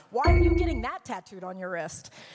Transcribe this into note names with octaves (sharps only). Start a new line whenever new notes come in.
G#1 D#2 E4 F4 C#7